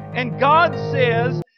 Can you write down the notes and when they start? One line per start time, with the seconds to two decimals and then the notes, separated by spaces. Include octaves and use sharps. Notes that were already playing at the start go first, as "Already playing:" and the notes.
Already playing: G#1
0.12 D#3
0.32 G#1
0.52 G#1
0.72 A#2 A#4
0.91 A#2
1.12 A#1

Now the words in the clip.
And God says